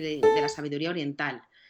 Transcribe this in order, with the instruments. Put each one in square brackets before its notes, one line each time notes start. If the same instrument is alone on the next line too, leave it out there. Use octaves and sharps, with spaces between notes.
[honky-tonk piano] A4